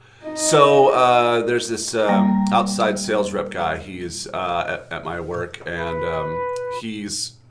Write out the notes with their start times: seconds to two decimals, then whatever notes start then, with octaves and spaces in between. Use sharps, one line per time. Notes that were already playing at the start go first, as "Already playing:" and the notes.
0.24 D#4 D#5
2.09 G3 A#3
5.78 B4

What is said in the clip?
so uh, there's this um, outside sales rep guy. He's uh, at, at my work, and um, he's